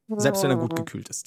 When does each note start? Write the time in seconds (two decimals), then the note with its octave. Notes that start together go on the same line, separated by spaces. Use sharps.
0.09 A3
0.16 G#3
0.33 G3
0.43 F#3
0.56 E3
0.69 E3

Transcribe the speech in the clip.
Selbst wenn er gut gekühlt ist.